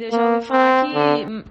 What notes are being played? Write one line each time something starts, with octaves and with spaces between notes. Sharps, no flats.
A#3
C4
D3